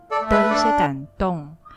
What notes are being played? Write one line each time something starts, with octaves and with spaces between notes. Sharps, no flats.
A4 D5
A3
B4 E5
B4
D4 A4 D5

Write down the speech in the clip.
的一些感动，